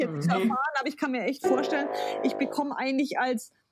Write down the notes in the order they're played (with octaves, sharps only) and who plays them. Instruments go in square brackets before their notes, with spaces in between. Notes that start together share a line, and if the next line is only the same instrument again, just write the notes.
[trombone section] G#1 [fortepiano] F#4 G4